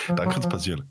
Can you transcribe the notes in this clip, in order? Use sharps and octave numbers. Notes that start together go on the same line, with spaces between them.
F3
F#3
F3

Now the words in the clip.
Dann kann es passieren.